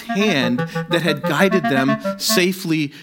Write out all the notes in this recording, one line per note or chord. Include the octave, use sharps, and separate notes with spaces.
A#3
A3
A#3
F3
E3
E3
F3
G3
F3
G3
A3
A#3
A#3
A3
G3
A3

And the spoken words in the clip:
hand that had guided them safely